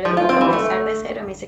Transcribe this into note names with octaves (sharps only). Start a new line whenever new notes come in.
F3
F4
C4
E3
A3